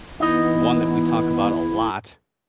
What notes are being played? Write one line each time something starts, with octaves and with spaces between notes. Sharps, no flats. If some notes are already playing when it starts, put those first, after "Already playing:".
E3 B3 D#4 E4 D#5